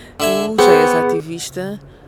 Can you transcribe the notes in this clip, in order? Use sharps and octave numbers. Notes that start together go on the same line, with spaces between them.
D3 E5 G#5
B3 C4 G#4